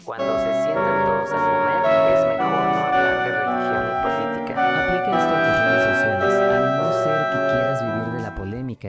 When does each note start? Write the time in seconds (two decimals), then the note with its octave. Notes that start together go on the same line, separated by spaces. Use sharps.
0.19 B2 G3 C#4 C#5 E5
0.73 F#2 C#3 G3 B3 A#4 C#5
1.29 F#2 D3 A#3 C#4 A#4 C#5
1.83 F#2 E3 A#3 C#4 C#5 E5
2.37 C#3 E3 G3 C#4 D5 F#5
2.92 B2 F#3 C#4 D5 F#5
3.47 B2 F#3 B3 E5 G5
4.02 D3 A#3 C#4
4.56 B2 F#3 C#4 D5 F#5
5.12 G2 E3 B3 E5 G5
5.66 B2 F#3 C#4
6.20 B2 G3 B3 E5 G5
6.75 A#2 F#3 A#3
7.30 C#3 F#3 C#4
7.85 F#2 E3 B3